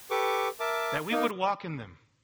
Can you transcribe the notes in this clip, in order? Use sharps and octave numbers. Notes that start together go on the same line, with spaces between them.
G4 A4 B4 C#6 D6
A#4 E5 A5 D6
A#3 D#4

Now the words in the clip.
that we would walk in them.